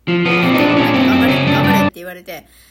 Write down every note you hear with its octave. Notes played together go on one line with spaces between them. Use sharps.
F3
F3 B3
A#2 C4
D#4
A#2 D4
A#2 C#4
F#2 C4
F#2 C4
C#3 C#4
F#2 D4
G2 D4